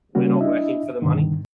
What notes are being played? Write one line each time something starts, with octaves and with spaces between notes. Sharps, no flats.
C#3 G3 A#3 C#4 F#4
D4 E4 D#5 E5
G2 B2 D3 D#3